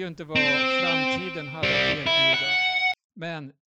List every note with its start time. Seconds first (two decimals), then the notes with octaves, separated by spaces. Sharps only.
0.36 C4
1.63 G3 C4
2.06 E4
2.34 F#5